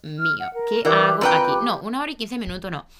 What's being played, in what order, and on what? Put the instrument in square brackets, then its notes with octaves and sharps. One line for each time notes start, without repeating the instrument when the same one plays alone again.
[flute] F6
F#5
A#4
[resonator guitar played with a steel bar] E3 [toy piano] E4 A#4 D5 [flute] G4
[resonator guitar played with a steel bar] F2 B4 G5 [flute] A#5
[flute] G4